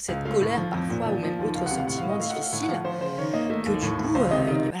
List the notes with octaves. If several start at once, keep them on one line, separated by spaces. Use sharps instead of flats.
C#2
A3 F5
A2
F3
F2
A#2
F3
F3
D#2
C#2 F5
F#5
C3
F5
A2 F#5
F5
A2
D#5
A3 F5
F#5
A3 F5
A2
F#5
F3 F5
F3 C5
C#3 C5
D#3 C#5
A#3 D#5
A3
D#2
A2
A2
C#2 C5
C3 D#5
D#3 D#5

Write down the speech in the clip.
cette colère parfois, ou même autres sentiments difficiles, que du coup, euh,